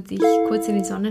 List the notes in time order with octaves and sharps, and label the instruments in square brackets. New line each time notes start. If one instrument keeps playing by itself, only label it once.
[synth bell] E4 A4 F5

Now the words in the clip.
dich kurz in die Sonne